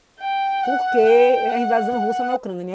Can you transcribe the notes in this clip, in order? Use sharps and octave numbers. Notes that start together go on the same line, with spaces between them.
G5
F#5
G5
F#5
F#5